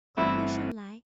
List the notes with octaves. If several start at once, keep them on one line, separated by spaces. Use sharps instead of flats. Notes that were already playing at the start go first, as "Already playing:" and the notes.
G1 G2 E3 A3 C4 E4